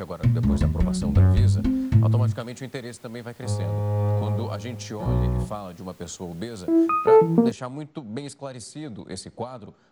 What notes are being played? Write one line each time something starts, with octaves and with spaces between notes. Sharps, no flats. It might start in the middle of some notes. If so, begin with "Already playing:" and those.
A#2
C#2
D#2
F#3
C#2
F#2
G2
C4
A2
G#2
B1
E4
D#6
A4
E3
A#3